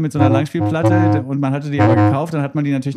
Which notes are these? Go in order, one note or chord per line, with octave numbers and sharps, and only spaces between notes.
G#2
A2
G#2
A2
G#2
G#2
A2
G#2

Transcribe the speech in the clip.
mit so einer Langspielplatte und man hatte die aber gekauft, dann hat man die natürlich